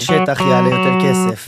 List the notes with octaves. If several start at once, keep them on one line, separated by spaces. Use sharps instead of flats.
F#3
F#3
F#3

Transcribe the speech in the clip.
שטח יעלה יותר כסף,